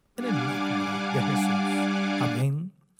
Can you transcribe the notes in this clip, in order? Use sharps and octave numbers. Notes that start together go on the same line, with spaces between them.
G3 D4 F5 F#5 G#5 D6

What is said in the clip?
En el nombre de Jesús. Amén